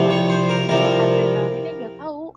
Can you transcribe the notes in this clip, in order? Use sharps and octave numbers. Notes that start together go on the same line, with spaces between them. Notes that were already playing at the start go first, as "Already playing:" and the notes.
Already playing: C2 C3 F3
C#5
C5
A#4
C2 C3 F3 A#4